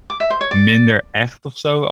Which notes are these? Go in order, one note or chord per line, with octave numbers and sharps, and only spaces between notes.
D6
E5
C5
C#5
D5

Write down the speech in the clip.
minder echt of zo.